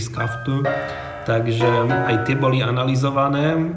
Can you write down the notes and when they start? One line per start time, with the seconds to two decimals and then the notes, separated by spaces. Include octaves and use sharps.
0.16 D#6 G6
0.65 C#2 D4 C#5 D#5 F5 A#6
1.60 F4 A#4 B4 D#5 F5 F#5 A5
1.89 C#4 E4 F#4 F#5